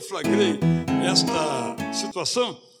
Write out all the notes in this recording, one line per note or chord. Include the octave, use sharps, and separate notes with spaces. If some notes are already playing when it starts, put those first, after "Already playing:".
A2 D#3 G#3 A3 B3 E4
E2 E3 B3 E4
D3 E3 G#3 C4 F#5
G3 A#3 D#4 E4
A3 C#4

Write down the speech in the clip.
flagrei esta situação,